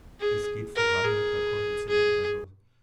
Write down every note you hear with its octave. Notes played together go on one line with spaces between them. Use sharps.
G#4
A#4
G#4
G#4